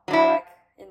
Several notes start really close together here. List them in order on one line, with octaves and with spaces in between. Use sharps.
F#3 D4 E4